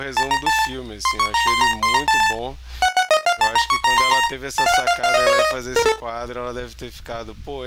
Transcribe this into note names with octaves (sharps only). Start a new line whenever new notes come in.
A5
A#5
A5
C6
C#6
A#5
C6
A#5
C6
A#5
A5
F#5
F#5
D#5
F5
A5
A#5
C#6
A#5
C6
A#5
A5
F5
F#5
F5
F5
D#5
C#5
D#5
A#4
A4